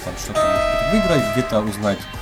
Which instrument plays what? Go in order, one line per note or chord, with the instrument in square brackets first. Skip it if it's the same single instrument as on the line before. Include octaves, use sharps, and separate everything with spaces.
[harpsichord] D#4 [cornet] E5